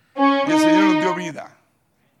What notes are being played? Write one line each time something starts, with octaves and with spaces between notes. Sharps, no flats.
C#4
D#4